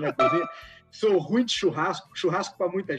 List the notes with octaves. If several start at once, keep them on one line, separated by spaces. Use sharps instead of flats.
E5 D6